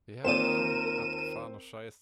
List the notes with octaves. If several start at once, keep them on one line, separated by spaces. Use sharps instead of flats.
D#2 C4 F4 A#4 C5 D5 D#7 E7